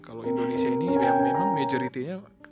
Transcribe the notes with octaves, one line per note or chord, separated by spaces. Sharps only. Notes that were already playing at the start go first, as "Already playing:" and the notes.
C4 A#4
C4 A#4
C#4 A#4
G#5
G5
C#4 G#5
A#5